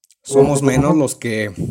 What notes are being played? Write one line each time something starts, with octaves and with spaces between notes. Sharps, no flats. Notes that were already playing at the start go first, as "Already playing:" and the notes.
C#3
D2 D3
C#3
C#3
D2 D3
F3